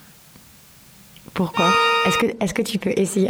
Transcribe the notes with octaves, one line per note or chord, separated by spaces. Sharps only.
A#4 D#6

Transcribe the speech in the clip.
Pourquoi? Est-ce que, est-ce que tu peux essayer?